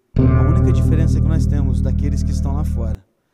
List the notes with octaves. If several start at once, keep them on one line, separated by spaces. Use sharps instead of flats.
D#1 C3